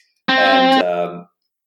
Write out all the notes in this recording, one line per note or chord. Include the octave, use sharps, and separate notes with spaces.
C4